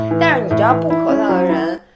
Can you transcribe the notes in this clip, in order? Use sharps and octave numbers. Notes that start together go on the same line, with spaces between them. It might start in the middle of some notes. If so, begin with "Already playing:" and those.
Already playing: A2
E3
E3
A2
E3
E4
C#4
F#3
E4